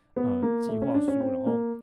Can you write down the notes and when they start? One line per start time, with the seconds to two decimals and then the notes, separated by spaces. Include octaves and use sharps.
0.16 B3
0.42 A#3
0.69 A3
0.82 C#4
0.94 D4
1.08 C#4
1.20 C4
1.46 A#3